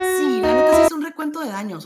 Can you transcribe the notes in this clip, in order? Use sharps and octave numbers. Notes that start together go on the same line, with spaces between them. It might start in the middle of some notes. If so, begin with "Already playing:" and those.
Already playing: F#4
D#4
E4